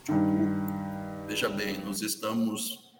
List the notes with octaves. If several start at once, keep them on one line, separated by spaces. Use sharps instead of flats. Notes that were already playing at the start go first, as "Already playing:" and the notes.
G2 D#3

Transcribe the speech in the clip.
de outubro. Veja bem, nós estamos